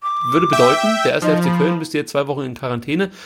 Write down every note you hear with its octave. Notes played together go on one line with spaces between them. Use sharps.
D6
E5 G5
F3 D#4
B5